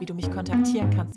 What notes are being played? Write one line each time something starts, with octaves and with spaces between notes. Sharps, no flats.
F#2
B3
G#2